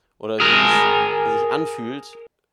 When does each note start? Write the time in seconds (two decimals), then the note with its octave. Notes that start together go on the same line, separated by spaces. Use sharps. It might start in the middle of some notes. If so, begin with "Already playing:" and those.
0.40 G#4 A#4